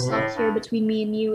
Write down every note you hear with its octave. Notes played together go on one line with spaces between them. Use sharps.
A2
G2